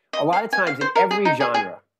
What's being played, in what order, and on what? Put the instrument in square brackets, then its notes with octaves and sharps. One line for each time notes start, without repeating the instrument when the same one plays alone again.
[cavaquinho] D#5
F5
G#5
F5
C5
A#4
G#4
D#4
G#4
G#4